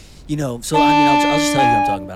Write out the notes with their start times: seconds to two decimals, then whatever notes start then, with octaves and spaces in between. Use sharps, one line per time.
0.74 D4 A5
1.58 G#5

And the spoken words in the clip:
you know, so I mean, I'll I'll just tell you who I'm talking about.